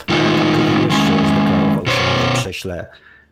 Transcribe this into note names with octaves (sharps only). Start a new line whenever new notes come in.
A2 D#3 G#3 D#4 F4
D#3 G#3 C#4
B2 C5 C#5